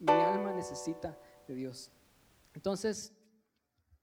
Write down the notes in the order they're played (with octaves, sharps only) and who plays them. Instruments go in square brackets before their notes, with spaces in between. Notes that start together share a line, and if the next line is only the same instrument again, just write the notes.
[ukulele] F#4 B4 D5 A5